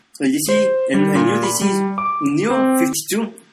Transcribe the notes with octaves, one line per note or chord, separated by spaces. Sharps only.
C5
G3
A#2
B5
G3
D6
C4